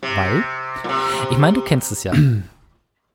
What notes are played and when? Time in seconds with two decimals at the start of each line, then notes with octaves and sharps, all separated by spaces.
0.03 C3
0.84 A#2
0.89 C3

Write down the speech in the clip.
Weil, ich meine, du kennst es ja.